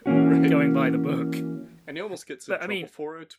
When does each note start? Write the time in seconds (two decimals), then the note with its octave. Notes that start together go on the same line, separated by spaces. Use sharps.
0.06 E3 A#3 C#4 F#4